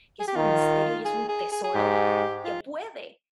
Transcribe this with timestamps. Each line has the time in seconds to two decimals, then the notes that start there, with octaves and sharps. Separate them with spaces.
0.20 G#4
0.27 G4
0.36 D#3 F4
1.05 G#4
1.29 G#4
1.52 G#4
1.64 G#4
1.75 G#2 G4
2.45 F4